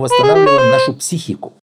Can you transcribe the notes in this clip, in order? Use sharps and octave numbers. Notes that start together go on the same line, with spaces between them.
B4
G#4
G4
C#5
C5